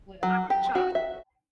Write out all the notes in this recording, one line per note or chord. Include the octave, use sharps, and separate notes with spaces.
F#3
G4
F#4
E5